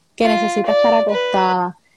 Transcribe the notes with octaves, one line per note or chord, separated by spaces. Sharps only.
F4
D5
B4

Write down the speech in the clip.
que necesita estar acostada,